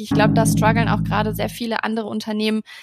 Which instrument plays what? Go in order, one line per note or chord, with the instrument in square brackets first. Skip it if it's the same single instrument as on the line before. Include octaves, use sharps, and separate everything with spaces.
[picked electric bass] A1 D#3 G#3 C#4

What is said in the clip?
Ich glaube, da strugglen auch gerade sehr viele andere Unternehmen.